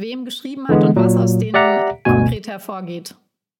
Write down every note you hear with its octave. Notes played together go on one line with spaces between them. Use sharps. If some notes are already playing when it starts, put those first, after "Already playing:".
D3 E3 G#3 B3
A#2 F#3
G4 D5 E5 F#5 A#5
G1 D2 B2 F#4 G#5